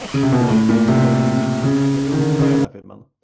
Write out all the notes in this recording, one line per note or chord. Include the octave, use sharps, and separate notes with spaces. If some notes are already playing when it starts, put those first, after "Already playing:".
C#3
C3
B2
A#2
A2
A#2
C3
C#3
D#3
D3
C#3